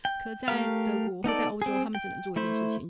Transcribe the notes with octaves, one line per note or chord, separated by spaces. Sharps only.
G5
A3 G4 A#4 F5
B3 D#4 A4 D5
C4 G#4
G5
A3 E4 C5